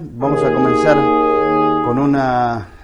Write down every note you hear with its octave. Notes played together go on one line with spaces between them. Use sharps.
D#2 G#4